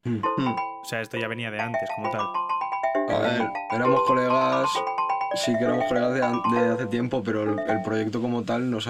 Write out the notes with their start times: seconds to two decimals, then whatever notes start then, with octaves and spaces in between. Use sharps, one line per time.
0.23 E4 A4 C5 A5 C6
0.46 G5 B5
0.57 G5 B5
1.14 F4 C5
1.59 F5 A5
1.74 E5 G5
1.89 F5 A5
2.04 F4 C5 G5 B5
2.19 B5 D6
2.34 A5 C6
2.49 A5 C6
2.61 G5 B5
2.72 G5 B5
2.83 E5 G5
2.95 D4 G4 C5 E5
3.10 D5 F5
3.25 F5 A5
3.40 G5 B5
3.55 F5 A5
3.70 G5 B5
3.85 E4 G4 B4 A5 C6
3.96 A5 C6
4.07 A5 C6
4.30 A5 C6
4.41 A5 C6
4.52 B5 D6
4.64 A5 C6
4.75 F4 A4 C5 G5 B5
4.87 G5 B5
4.98 A5 C6
5.09 G5 B5
5.21 G5 B5
5.31 D5
5.43 E5
5.54 E5
5.66 D4 A4 C5 E5
5.74 F5
5.80 E5 G5
5.96 D5 F5
6.22 G5 B5
6.33 B5 D6
6.44 A5 C6
6.56 F4 B4 F5 A5
7.46 D4 A4 C5
7.58 E5
7.69 E5 G5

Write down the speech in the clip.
Hmm. Hmm. O sea, esto ya venía de antes, como tal. A ver, éramos colegas, sí que éramos colegas de, hace tiempo, pero el, el proyecto como tal no se